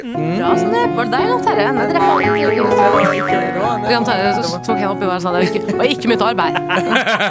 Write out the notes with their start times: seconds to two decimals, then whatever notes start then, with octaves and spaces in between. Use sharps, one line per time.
0.14 B2 F4
0.44 F4
0.48 A3 C#4 F#4
0.84 D3 F4
1.18 F#3 C#4 F#4
1.47 A4
1.54 D3 G#4
1.77 G#4
1.88 F#3 C#4
2.00 F#4
2.23 A2 G#4
2.47 A4
2.58 G#3 B3
2.71 B4
2.93 D3 C#5
3.28 F3 B3 F#5
3.64 B2 G#5
3.87 G#5
3.99 G#3 B3
4.10 F#5
4.25 F#5
4.33 B2 G#5
4.68 F#3 C#4 F#5
5.03 F3
5.30 G#4
5.38 A3 C#4 A4
5.73 B2 F#4
6.08 F#3 B3 F#4
6.43 D3 F4
6.78 F4